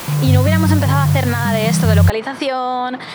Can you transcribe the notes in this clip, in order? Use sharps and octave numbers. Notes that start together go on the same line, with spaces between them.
D3
G2
F#3
G2
D3
G2
C#3
G3
E3
F#2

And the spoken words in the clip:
y no hubiéramos empezado a hacer nada de esto, de localización,